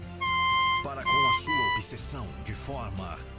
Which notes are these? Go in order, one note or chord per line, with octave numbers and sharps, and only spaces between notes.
C6
C6
B5